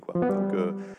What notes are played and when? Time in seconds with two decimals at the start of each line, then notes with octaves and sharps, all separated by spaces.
0.15 F3
0.22 B3
0.29 G3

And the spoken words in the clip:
Quoi. Donc euh,